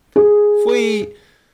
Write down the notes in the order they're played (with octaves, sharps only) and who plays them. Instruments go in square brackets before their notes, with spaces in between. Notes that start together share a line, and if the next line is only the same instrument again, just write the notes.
[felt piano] G#4